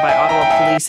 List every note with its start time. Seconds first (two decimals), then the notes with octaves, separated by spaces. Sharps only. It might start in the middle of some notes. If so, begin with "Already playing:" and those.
Already playing: D#5 G5
0.09 E5 G#5
0.29 G5 A#5
0.41 G5
0.50 E5 G#5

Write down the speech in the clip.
by Ottawa police